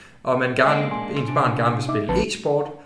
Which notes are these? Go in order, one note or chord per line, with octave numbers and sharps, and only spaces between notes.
G#3 A#3 D4 D#5
G#5 C6
C3 D4
D#4 E5 D6
A1 D3 F3 C4 B4 A5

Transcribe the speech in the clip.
og man gerne, ens barn gerne vil spille e-sport,